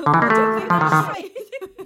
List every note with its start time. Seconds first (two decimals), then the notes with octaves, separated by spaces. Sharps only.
0.06 D3
0.14 E3
0.22 A#3
0.30 A3
0.70 F3
0.81 D#3
0.92 D#3